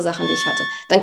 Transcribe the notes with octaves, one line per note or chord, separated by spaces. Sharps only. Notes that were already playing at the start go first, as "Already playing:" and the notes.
C#6 A6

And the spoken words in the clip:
Sachen, die ich hatte, dann